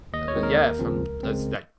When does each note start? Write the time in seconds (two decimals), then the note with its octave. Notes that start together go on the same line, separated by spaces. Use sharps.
0.13 D#2 D#5
0.28 C#5
0.35 D#3 G#3 C4
0.43 A#4
0.57 D#2
0.79 C#3 F3 C4
1.01 C#2
1.23 C#3 G#3 C4